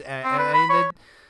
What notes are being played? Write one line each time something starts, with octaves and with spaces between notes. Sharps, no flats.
C4
B4
B5
C#5